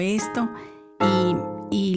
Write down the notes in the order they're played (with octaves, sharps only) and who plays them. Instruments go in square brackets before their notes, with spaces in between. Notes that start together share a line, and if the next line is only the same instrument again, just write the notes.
[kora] D#4 G#4
G#2 F3 A4 F5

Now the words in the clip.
esto y,